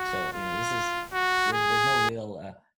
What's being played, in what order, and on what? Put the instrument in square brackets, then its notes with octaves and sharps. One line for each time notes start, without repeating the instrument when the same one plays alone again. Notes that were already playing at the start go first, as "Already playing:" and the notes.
Already playing: [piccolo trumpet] F#4
F4
F#4
G#4